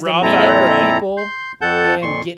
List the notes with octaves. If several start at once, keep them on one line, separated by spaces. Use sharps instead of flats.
F2 A#2 C4 E4 A4 A#5
C6 G6
F2 A4 F#5 A5 G6
F2 A#2 C6 C#6